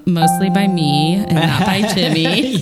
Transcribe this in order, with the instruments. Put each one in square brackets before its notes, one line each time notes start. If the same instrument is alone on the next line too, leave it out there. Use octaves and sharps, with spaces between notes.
[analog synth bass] F3 [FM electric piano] G5